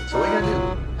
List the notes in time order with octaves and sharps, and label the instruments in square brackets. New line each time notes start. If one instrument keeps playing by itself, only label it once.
[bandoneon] G3 D#4 [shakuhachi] F4
[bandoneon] F#3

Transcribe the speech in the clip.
So what are you going to do?